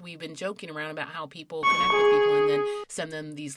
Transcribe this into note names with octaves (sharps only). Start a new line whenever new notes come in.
C#6
G#4